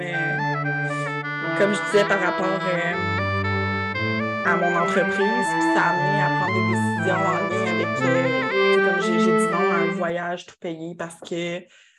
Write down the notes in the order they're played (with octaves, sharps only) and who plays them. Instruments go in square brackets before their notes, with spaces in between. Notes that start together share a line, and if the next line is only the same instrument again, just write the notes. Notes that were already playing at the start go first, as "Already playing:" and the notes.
Already playing: [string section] D3
[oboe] G5
A5
E5
G5
D5
A4
D4
[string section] E3
[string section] E3 [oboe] E4
[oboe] G4
E4
E4
E4
G4
[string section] G2 G3 [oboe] A4
[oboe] D5
A4
[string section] A2 A3 [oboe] C5
[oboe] D5
[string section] G3 G4 [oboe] E5
[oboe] G5
E5
G5
A5
[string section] E3 E4
D3 D4
[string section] A2 A3 [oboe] C6
[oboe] A5
[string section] E3 [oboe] G5
[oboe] E5
D5
[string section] A2 A3 [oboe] D5
[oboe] C5
D5
[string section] C3 C4 [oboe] A4
[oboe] G4
A4
C5
A4
[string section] G3 G4 [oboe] C5
[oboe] G5
[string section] A3 A4 [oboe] E5
[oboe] E5
[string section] G3 G4 [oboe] D5
[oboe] C5